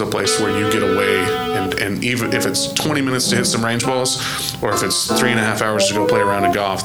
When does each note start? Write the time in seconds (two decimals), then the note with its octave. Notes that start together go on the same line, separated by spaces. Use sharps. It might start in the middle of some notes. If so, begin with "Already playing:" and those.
0.25 B3 A4
2.19 D#2 C3 D#3 G#3 C#4
2.78 A2 F3
3.20 D2 A#2 E3 F3 G3 G#3
3.84 C4
4.72 F4 C5 D5 E5
5.09 B2 A3 E4 F4 G4 B4
5.72 G3
5.91 D#4
6.04 B4
6.37 F4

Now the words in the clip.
a place where you get away, and and even if it's 20 minutes to hit some range balls, or if it's three and a half hours to go play around a golf,